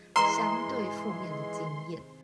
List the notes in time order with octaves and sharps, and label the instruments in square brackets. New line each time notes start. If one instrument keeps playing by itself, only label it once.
[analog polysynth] E3 G#3 [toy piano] A#5 [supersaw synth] C6